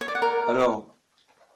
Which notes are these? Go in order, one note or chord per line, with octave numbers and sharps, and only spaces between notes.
C#5
D5
F#5
A#4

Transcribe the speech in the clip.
Alors,